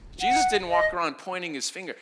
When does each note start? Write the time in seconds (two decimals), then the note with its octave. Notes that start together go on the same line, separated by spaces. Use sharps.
0.21 F#5
0.68 D#5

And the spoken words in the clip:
Jesus didn't walk around pointing his finger.